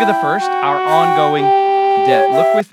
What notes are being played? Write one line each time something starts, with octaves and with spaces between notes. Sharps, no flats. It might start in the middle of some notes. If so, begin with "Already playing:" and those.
Already playing: E4 G5
F#4
G5
G4
C#5
E5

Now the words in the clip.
at the first, our ongoing debt. Look with